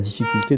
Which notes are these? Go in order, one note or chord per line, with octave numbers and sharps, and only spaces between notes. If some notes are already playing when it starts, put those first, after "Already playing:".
A#4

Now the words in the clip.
difficulté